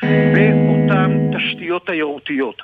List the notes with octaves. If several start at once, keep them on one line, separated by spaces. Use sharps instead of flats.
D#2 G#3 B3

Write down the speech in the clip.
באותן תשתיות תיירותיות.